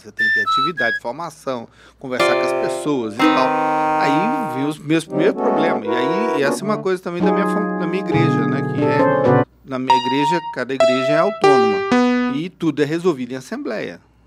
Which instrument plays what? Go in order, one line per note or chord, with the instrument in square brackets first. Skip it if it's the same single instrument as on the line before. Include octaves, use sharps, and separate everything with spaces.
[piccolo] A6
E6
G#6
[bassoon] C3 [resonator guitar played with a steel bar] F4 D5
[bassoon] D#3 [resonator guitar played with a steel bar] C4 D#4 B4
[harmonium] F#3 G3 C4 D#4 G4
G#3 A3 B3 C#4 F#4 A4
E4 F#4 A#4 B4
A#3 B3 C#4 D4 F4 F#4
D3 A3
[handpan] F#3 D#4 F4 G#4
B2 D3 G#4
D4 A4
C#4 C5
A#2 C#3 B3 F#4 B4 D5
[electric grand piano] A#5
E5
G4
B3